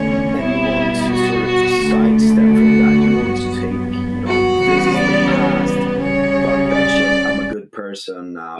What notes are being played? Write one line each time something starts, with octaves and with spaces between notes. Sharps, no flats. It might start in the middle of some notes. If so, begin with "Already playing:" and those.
Already playing: E2 D3 A3 C#4 C#5
B2 G3 B3 E4
F#4
F#4
D2 D3 A3
F#4
G2 F#3 B3
F#4
C#3 E3 G3 B3
D5
C#5
B4
C#3 G3 C#4 C#5
D5